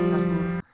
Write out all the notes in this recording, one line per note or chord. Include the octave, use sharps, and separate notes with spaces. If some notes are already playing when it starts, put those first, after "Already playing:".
Already playing: F3 G3